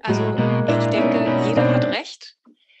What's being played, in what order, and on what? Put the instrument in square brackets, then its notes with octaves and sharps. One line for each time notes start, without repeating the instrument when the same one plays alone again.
[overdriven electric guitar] A2 [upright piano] F#3 G#3
[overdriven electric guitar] B2 [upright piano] G#3 A#3
[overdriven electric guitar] A#2 [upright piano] D4 E4
[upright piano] E4
[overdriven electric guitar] B2 [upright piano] C#4 D#4
[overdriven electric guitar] B2 [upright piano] C#4 D#4
[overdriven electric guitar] B2 [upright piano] C4 D4